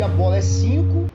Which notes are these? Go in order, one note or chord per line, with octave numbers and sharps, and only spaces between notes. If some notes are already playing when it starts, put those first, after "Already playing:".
Already playing: F#2
F#2